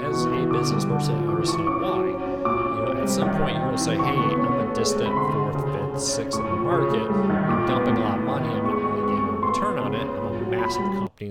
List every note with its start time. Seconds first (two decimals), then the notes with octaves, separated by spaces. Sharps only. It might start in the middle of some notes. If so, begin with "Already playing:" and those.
Already playing: B2 C#6
0.12 E3
0.32 E3
0.51 D3 D6
0.70 G3
0.90 D3
1.09 F3
1.29 E3 D6
1.48 E3 C#6
1.67 C#4 D6
1.86 F#3
2.06 C#4
2.26 C#4
2.45 A#2 D6
2.65 C#4
2.83 C3
3.03 G3
3.22 D#3
3.42 D#3
3.61 C4
3.81 E3
3.99 D3 C#6
4.19 B3
4.38 C#4
4.58 A3
4.78 G#3
4.96 C3
5.06 B5
5.17 D3 C6
5.36 D3
5.55 C#3
5.74 C#3
5.94 C#4
6.13 C#4
6.33 A2 C#6
6.51 F3
6.71 C#3
6.90 A3
7.10 G3
7.30 D#3
7.48 A#2 D6
7.68 B3
7.88 A2
8.07 A2
8.27 D#3
8.46 B3
8.64 G#3 C#6
8.85 G#3
9.03 C4 C#6
9.23 A3
9.42 B3 C6
9.61 B3
9.82 C#3
10.00 C#4
10.20 A#2
10.40 F#3
10.59 A#2 B5
10.79 G3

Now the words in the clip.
as a business person, I understand why. You know, at some point, you're going to say, hey, I'm a distant fourth, fifth, sixth in the market. I'm dumping a lot of money. I'm not really getting my return on it. I'm a massive company